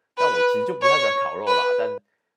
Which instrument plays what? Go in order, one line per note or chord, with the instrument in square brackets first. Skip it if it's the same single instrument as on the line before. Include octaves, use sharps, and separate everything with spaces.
[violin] B4
C#5
B4